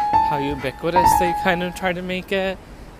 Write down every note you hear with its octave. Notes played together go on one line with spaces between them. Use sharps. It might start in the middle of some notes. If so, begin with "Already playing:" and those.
Already playing: G#5
A5
A#5
A5
G#5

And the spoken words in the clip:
how ubiquitous they kind of try to make it.